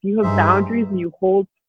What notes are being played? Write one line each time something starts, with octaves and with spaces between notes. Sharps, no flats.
G2 D#4 G#4 C5 E5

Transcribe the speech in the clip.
you have boundaries and you hold